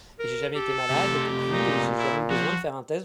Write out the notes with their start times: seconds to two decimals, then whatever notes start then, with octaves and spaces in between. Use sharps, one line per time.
0.19 A#4
0.55 G4 A4
0.90 C3 A3 G4
1.51 A#2 D#4
1.98 E4
2.30 F3 F#4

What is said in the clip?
et j'ai jamais été malade depuis et j'ai jamais eu besoin de faire un test.